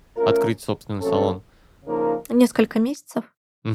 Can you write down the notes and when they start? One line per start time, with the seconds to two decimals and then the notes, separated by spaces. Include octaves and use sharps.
0.17 A3 C#4 F4 A#4
1.01 C3 F#3 A#3 C#4 A4
1.85 C#3 F3 A#3 D#4 A#4